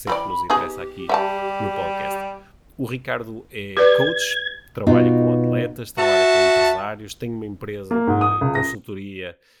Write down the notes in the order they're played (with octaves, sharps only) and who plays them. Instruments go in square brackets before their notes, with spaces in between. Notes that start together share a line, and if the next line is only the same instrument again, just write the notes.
[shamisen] E3 G3 D5 [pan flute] B5
[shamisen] B3 D#4 G#4 [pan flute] G4
[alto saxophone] G3 [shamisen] E5 F#5 A5
[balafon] G4 B4 D5 [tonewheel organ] G#6
[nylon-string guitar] B2 D#4 F4
[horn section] F#4 E5 A5
[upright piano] A#3
G#2
D#6
C#2
A#6